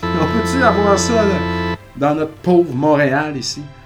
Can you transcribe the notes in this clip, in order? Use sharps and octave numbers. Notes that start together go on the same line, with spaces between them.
F2 E4 A4 B5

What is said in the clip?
On peut-tu avoir ça dans notre pauvre Montréal ici?